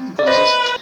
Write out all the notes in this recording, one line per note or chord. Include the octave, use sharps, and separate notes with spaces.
D5
B4 C5 D#5